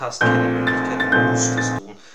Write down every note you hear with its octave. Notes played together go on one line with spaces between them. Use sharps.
A#1 A#2 A3 C4 G6
A6
A6
A#1 A#2 A3 C4 G6
A6